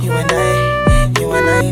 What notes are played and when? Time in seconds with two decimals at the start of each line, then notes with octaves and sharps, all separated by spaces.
0.09 A#4
0.23 C#5
0.36 D5
1.33 B4